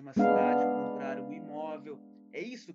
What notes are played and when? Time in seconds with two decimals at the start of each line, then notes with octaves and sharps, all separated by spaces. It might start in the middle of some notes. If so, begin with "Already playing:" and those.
0.16 G#3 B3 D4 F5